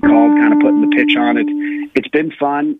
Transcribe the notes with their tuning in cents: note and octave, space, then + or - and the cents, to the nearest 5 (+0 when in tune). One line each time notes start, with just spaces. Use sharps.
D4 +10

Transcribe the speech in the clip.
called, kind of putting the pitch on it. It's been fun.